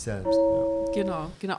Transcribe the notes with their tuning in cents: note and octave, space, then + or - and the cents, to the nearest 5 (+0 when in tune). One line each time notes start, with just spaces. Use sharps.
E4 +0 C#5 +0 A#5 +0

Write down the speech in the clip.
selbst. Ja. Genau, genau.